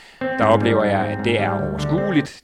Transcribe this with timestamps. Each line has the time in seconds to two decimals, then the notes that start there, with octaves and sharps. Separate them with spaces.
0.21 C4
0.41 G#2
0.61 G3
0.80 G#2
1.00 C4
1.19 G#2
1.39 G3
1.59 D2
1.79 D3
1.98 C4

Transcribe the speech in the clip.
der oplever jeg, at det er overskueligt.